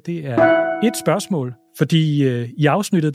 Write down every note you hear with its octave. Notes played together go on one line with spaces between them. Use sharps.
E4 F#5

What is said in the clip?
det er et spørgsmål, fordi øh, i afsnittet,